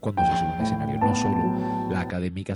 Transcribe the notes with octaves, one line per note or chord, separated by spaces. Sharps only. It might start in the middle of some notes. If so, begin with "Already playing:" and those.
A#1 G5
A2
B3 A5
F#3